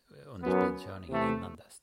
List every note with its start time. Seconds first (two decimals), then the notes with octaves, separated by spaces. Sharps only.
0.43 F#2 F#3 B3
1.09 C3 E3 A3